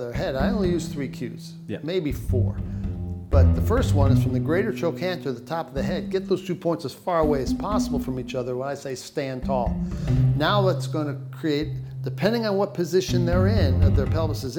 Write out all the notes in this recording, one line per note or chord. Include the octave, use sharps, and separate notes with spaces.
A3
G3
E3
A2
G2
F2
F2
G2
F2
E2
F2
F2
G2
C3
B2
G3
B3
C4
B3
A3
G3
F3
D3
B2
C3
C3
B2
G2
F2
G2
G2
A2